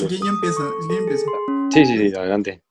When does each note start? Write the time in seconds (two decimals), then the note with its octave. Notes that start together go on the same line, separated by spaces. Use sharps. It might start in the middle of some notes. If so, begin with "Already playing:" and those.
0.22 D#6
0.43 A4
0.57 C#6
0.90 A4
1.08 G#4
1.28 C6
1.48 C#4
1.74 G#5